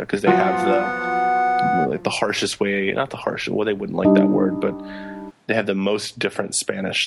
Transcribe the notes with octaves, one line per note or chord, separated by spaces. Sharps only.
F3 F#3 B3 F4 F#5
G3 D4 D#4 D#5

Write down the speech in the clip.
because they have the, like the harshest way, not the harshest, well, they wouldn't like that word, but they have the most different Spanish.